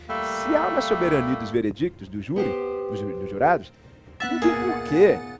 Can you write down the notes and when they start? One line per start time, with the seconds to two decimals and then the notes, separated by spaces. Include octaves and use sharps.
0.09 G3 A3 A#3
2.36 B3 G4 C5
4.20 B3 E5 F#5 A6
4.42 A#2 A#3 G#4